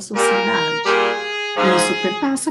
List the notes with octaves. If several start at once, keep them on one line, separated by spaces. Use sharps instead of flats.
A#2 G3 A#4
A#2 G3 G#4
G#2 F3 G#4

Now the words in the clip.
sociedade. E isso perpassa